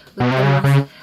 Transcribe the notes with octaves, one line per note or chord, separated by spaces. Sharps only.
B2
C3
C#3
C#3